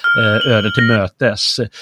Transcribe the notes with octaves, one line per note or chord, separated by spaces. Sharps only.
F6
F#7
A#6